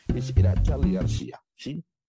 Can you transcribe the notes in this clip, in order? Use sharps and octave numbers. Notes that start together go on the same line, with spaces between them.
C3
F#2
F#1
D2
F#3
D1